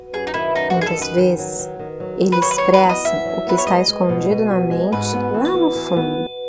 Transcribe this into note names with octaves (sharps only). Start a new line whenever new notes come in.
F#2 G#4
D#4
D#3 E4
F#2 D#4
F#4
D#3
G#4
A4
F#2 B4
D#3
F#3
D#3
D#3
F#3
D#3
B4
F#3 C#5
B4
E2 C#5
B4
B3
D#5
E2 E5
F#3
B3 B4
C#5
G#3 D#5
G#3
B2
B2
F#4
G#3
G#2 B4
B3
E3
B3
E3
B3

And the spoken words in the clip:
Muitas vezes ele expressa o que está escondido na mente lá no fundo,